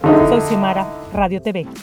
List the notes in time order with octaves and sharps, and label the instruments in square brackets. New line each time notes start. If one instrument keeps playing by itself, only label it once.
[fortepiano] D3 D#4 E4